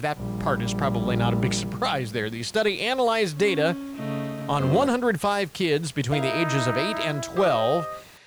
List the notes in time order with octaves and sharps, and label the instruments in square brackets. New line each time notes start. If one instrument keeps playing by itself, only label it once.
[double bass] A#1 G3
[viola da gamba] C#4
C#3 A3 D#4
F#2 B3 C5
[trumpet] D#4 [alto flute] E4 [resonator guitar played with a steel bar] A#4 E5 F5
[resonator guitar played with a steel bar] G4 C5 [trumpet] D#5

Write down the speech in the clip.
That part is probably not a big surprise there. The study analyzed data on 105 kids between the ages of 8 and 12,